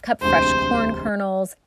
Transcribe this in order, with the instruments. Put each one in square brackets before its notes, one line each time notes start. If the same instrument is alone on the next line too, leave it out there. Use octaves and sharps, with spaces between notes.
[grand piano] E1 D2 C3 [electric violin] C5